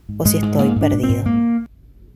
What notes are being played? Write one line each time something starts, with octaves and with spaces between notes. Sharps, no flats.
G#2
G#2 G#3
G#2
G#2 A#3
G#2
D4
G#2
C4
G#2
G#2 A#3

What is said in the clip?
o si estoy perdido.